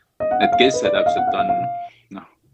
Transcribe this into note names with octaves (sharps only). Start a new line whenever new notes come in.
D#5
F#5
F5
F5
D#5
B4
D5
D#5
F5
F#5
F5
F5
F5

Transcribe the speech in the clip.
et kes see täpselt on, noh,